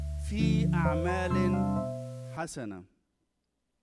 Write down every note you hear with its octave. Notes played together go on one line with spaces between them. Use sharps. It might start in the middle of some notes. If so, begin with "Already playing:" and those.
Already playing: D2 E5
D3 F3
E2 C5 E5
A5 C6
C3 G3 D4 C6 E6
D5 F5
B2 C5 E5